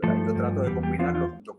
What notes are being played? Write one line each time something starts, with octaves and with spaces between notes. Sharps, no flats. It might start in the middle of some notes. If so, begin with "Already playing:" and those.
G2 F3 A3 A4
G2 F3
E2 E3 G3 G4
G3 G4
E2 E3 F3 F4
F3 F4